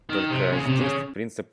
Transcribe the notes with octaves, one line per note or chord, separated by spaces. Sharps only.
D#3
C3
C#3
C3
C#3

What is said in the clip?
Только здесь принцип